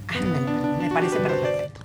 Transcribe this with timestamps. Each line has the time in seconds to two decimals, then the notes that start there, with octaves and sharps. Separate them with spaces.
0.15 B3
0.26 B3
0.47 D4
0.64 D4
0.80 D4
0.91 F#4
1.02 G4
1.12 B4
1.29 C5
1.45 D5